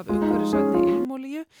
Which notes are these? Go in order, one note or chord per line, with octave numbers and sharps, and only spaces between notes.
G#3 F4
D#4
F3 F4
C#4 G#4
F3 F4